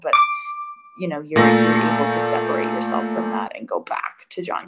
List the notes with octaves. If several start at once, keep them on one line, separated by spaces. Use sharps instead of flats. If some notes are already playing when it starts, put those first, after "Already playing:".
D6
A#2 A3 A#6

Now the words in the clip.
but you know you're you're able to separate yourself from that and go back to john